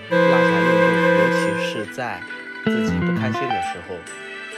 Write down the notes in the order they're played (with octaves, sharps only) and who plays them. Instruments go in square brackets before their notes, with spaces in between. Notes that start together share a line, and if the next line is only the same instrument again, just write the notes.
[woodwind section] F3 E4 B4 C5
[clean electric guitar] A3
F2
F3
A2
F4
G5